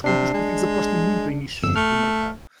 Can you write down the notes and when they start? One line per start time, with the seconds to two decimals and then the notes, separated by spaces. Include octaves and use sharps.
0.04 C3 D4 C7
0.34 G#3
1.63 G1 F2 E6
1.76 A3 F6